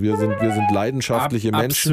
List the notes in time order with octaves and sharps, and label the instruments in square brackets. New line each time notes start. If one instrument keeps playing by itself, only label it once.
[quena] A4
C5
C#5
E5
F#5
G#5